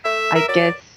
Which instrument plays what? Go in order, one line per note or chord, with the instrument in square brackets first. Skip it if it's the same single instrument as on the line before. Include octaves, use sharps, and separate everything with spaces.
[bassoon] A3 [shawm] E5
[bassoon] A#4 [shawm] E5
[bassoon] F#3 [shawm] D5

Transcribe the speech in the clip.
I guess,